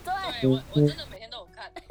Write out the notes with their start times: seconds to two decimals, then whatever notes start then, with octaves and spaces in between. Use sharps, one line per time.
0.43 C3
0.76 D3